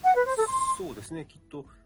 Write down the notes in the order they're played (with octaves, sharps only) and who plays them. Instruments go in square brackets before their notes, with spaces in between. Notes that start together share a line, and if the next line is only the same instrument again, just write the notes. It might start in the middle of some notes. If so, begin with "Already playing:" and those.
[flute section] F#5
B4
C5
A4
C6